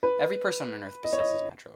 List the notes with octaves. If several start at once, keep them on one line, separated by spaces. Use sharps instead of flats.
B4
D#5
C#5
D#5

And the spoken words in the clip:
Every person on earth possesses natural